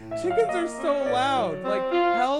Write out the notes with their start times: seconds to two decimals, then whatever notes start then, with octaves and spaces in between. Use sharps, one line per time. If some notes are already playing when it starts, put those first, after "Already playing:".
Already playing: A2
0.11 E5
0.21 F#3
0.30 F5
0.49 A#3 D#5
0.78 C#4
1.01 C#5
1.06 A2 D5
1.35 F#3
1.63 C4
1.91 F4